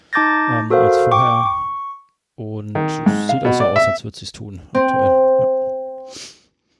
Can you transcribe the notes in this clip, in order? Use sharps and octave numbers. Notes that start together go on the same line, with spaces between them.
D#4 A5 D6 G6 A6 A#6
F#4 A4 A#4 C5 F5
G5 C#6 D6
C#6
D#3
G#2
F5
B2
D5
E5
C4